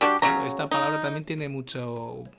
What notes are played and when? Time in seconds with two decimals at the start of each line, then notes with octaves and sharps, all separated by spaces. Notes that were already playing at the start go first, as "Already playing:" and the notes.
0.01 G3 D4 F#4 G4
0.22 C#3 F#3 C#5 A#5
0.71 D#4